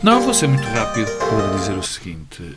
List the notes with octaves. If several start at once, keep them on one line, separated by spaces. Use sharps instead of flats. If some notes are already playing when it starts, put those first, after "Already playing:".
Already playing: F5
A#2 G3 A#3
A5
G5
D5
D#5
D5
A#4
C2 A#2 A3 C5
D#5
F5